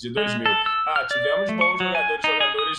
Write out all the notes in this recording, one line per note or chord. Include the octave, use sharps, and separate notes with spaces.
G#3
A4
E6
F6
D5
A3
C#6
F#3
G#5
D#4
G#4
D#6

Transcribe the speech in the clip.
de 2000. Ah, tivemos bons jogadores, jogadores